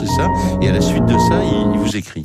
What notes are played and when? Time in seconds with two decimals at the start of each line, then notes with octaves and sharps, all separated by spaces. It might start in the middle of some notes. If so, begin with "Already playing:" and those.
Already playing: A#1
0.08 F1 A#5
0.26 F#3 A#5
0.44 F#3
0.61 F1
0.78 A#1
0.96 A#2
1.13 A#1 A#5
1.31 A#1
1.49 G#2